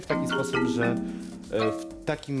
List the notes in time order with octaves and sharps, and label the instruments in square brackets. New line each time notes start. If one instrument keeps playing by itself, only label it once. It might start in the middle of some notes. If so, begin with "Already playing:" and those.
[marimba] F3 A#3 C4 D4 E4 D#5
G4 G#4 A#5 C#6 F6 F#6
B3 C4 E4 G4 G#4
F#3 A3 E4
E4 C#5 D#5 F5 C#6 E6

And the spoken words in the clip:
w taki sposób, że e, w takim